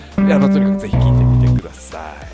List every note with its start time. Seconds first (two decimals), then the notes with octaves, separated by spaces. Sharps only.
0.18 G3
0.93 B1